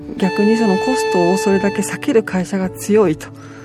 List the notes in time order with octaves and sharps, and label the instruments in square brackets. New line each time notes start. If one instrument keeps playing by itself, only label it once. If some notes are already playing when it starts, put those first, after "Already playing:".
[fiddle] A4 A5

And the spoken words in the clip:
逆にそのコストをそれだけ避ける会社が強いと